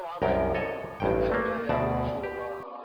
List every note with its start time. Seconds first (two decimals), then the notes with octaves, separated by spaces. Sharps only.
0.22 C2 F#2 A#4 G5
0.54 A4 C#5 D#5
1.00 A1 G2 G5
1.32 A3 A#3
1.69 D2 B2 D5 A5
2.23 G4